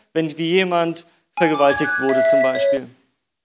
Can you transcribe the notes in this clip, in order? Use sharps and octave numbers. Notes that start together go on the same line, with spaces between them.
G#5
D6
G#6
F#6
E5
E5
B6
C#5